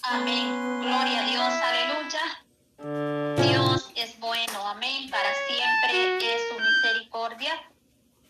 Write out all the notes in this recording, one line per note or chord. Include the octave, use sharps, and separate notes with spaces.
B3 C#4 B4 C6
G5 G#5
E4 E5
D3
A2 C3 F3 C#4 E4 G5
C#5
A5
F#4
A#4
G6